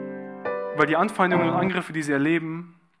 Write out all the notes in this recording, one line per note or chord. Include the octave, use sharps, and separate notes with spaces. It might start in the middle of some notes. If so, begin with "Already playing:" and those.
Already playing: D3 G3 C4 C5
B4 D5
E2 C3 E3 G3 C5 E5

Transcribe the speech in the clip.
weil die Anfeindungen und Angriffe, die sie erleben,